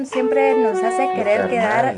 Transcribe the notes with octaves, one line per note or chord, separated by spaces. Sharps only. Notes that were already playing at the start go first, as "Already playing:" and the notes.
A4
F#4
F#4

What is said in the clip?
siempre nos hace querer quedar